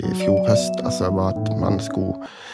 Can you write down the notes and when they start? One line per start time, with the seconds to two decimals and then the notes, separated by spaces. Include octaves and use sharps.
0.03 F#3
0.20 D5
0.29 F#3
0.37 D5
0.56 B3 E5
0.82 B3
1.09 E3
1.36 A2
1.62 C#4
1.89 C#4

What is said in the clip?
i fjor høst, altså var at man skulle